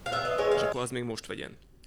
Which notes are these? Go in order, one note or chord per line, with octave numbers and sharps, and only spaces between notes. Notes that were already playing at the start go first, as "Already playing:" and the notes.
F5
B3 E5
D#5
G#3 C#5
F5